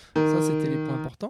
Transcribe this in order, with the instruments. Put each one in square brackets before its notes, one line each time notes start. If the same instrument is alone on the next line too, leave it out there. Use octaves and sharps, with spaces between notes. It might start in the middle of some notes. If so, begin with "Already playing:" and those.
[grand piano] D#3